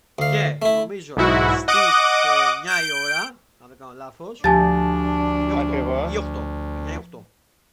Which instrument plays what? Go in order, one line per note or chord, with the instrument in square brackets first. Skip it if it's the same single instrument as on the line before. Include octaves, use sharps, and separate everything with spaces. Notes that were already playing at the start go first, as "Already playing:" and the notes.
[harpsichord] D2 F5
A3 E4
[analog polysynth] B1 G#2 E4 F#4
D#5 F#5 D6 D#6
G6 D7
[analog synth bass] D2 [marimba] F3 G4 [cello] D4 [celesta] G#5 A5 A6